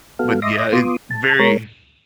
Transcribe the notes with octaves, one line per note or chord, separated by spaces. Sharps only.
B3 F#4 A4 F5
D#5 E5 C6 D6 D#6 A#6
B3 F4 C6 D6 D#6
A5
G#3 A#4 C#5